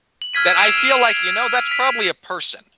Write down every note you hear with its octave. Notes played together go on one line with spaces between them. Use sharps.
F#7
E6 F6 G#6 B6 D#7
E6 G#6 C7 D7 E7 F7
F6 D#7
F7
B6 D7 F7